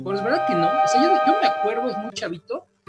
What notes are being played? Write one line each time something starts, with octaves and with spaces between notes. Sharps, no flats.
D#5 G5